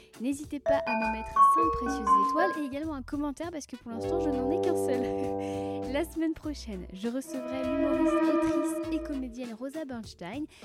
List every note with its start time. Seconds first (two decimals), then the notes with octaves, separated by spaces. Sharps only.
0.66 E5
0.87 A5
1.02 A5
1.36 C#6
1.58 A#4
1.86 C#4
2.07 C6
2.39 D5
3.91 G2 G3 G4
7.28 E4 D#5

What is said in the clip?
N'hésitez pas à me mettre 5 précieuses étoiles et également un commentaire parce que pour l'instant je n'en ai qu'un seul. La semaine prochaine, je recevrai l'humoriste, autrice et comédienne Rosa Bernstein